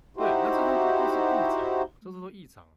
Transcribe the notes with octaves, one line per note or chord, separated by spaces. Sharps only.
D#4 E4 F#4 G4 C5